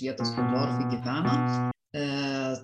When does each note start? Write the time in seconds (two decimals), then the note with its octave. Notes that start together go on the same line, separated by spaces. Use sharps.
0.20 A#2
0.37 B2
1.25 B2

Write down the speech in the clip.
vietos, kur dvorfai gyveno. Uh,